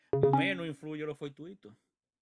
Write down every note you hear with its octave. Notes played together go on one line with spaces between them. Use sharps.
C#3
C#3
C#4